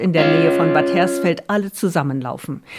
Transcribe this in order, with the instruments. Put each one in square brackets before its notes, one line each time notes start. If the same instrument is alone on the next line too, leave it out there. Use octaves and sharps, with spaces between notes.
[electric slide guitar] C#4 F4